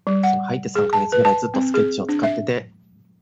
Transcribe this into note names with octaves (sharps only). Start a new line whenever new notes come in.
G3
F#5
G#4
A5
B4
A5
C4
G#4
D4
E5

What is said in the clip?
その入って3ヶ月ぐらいずっとスケッチを使ってて、